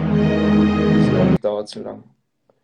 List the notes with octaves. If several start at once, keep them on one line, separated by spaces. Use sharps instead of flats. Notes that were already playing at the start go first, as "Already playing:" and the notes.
Already playing: E2 D#3 G#3
D#5
E2 C3 D#3 F#3